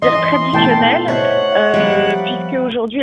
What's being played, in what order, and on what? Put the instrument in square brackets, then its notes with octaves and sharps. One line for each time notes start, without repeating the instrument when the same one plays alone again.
[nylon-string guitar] E3 C#4 E4 [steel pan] D#5 [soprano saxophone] C6
[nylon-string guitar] B2 A3 A#3 [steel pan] E4 G5 A5
[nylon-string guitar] C5 D#5 E5 [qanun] C#5 [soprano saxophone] F#5
[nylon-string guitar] F3 A#3 E5 [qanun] G3